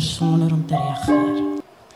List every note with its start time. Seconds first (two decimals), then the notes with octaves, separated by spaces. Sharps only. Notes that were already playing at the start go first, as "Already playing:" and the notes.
0.22 C#4
0.73 F5 F#5 C#6
1.08 D4 G4 D5 C6